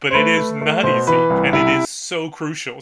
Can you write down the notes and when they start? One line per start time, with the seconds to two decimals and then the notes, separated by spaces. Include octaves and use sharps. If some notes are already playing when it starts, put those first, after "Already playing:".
0.10 C5
0.14 A3 B4
0.37 A3
0.61 A3
0.83 B2 C5
1.07 E3 B4
1.30 C2
1.53 C3 E4